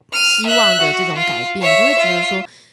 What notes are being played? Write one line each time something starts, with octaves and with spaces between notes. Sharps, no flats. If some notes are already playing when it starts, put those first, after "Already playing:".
F6 D#7
E5 F#6
F#4
F4
C#5 E5
F4